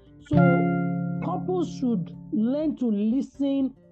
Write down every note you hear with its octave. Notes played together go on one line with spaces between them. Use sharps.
C#3 F3 F5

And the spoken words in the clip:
So couples should learn to listen